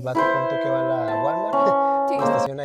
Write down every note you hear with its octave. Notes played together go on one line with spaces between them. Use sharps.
E4 B4 C5
A5
C#4
G#3 A#3 C5 E6